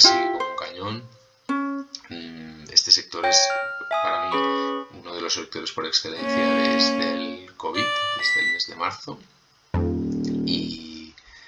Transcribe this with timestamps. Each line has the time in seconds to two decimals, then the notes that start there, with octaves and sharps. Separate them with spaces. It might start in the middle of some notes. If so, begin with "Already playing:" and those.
0.04 E4 F4 G4
0.40 C5
1.49 C#4
3.23 C#5 G5 G6 A#6
3.50 F6
3.91 E5 G#5 D#6
4.32 C#4 G#4 B4 B5 C#6
6.21 A#3 C#4
7.75 D5
8.21 B6
9.74 D#1 F2